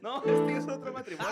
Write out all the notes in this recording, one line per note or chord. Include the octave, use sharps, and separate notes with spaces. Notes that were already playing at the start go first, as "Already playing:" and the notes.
E3 A3 D4 A4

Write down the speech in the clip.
No, este ya es otro matrimonio.